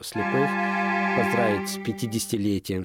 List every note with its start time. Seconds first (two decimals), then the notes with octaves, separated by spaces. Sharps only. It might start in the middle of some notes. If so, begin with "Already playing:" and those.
0.14 G3 F4 G4 G#5 A5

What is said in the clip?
слепых, поздравить с 50-летием,